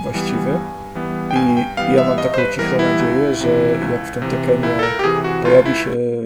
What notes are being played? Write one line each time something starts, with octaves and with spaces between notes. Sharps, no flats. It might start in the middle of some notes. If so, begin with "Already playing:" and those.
Already playing: G#5
E3 G3 B3
G2
E3 G3 B3
G5
G2 G#5
G5
E3 G3 B3 F5
E5
G2 D#5
C5
B4
E3 G3 B3 A#4
E4
C#2
C3 E3
C#2
C3 E3
C#2 E4
A4
A#4
G4
C3 E3 G#4
F#4
C#2 F4
E4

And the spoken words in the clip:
właściwy. I ja mam taką cichą nadzieję, że jak w tym Tekenie pojawi się